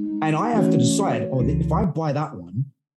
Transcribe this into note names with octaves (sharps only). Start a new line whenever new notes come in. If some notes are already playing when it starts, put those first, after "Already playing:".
Already playing: G#3 D#4
E3 A3 C#4 F#4 C#5
C#2 C#3 E3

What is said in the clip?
and I have to decide. Oh, if I buy that one,